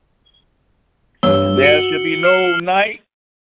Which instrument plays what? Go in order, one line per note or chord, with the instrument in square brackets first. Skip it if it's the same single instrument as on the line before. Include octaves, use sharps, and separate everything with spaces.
[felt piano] G2 C#5 E6 [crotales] G7
[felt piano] F#4 [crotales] C#7 F#7
[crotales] F6 C7 E7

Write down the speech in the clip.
And there shall be no night,